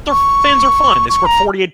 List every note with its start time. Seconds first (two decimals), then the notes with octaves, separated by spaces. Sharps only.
0.10 C#6
1.09 C#6
1.26 A#5